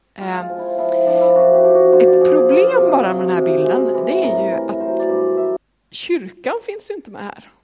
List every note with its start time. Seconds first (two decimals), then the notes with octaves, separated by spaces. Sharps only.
0.20 G#3 F4
0.40 F4
0.49 F3
0.58 E4
0.78 F3 E4
1.06 F3 D4
1.21 E4
1.36 F#2 F#4
1.54 G4
1.64 F3
1.74 F#4
1.92 D3 C5
2.07 D5
2.21 F3 G#4
2.36 G#4
2.50 F#3 F4
2.79 C3
3.08 F#3
3.37 C3
3.65 G#3
3.94 E3
4.22 A2 A#4
4.52 E3
4.80 F#3 C5
4.99 D5
5.09 G2
5.37 E5